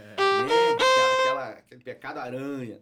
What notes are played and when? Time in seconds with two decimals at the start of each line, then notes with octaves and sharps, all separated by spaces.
0.18 G4
0.49 A#4
0.79 C5